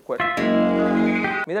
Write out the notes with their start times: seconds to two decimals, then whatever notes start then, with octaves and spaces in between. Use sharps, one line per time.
0.20 F4 E5
0.37 F#1 G#3 A#3 E4
1.24 G4 D#5